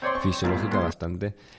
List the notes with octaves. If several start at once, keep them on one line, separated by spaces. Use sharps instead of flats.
C4 C#5 D5 C6
C#6
C2 G2 A#2
G#2 G#3 C6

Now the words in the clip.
fisiológica bastante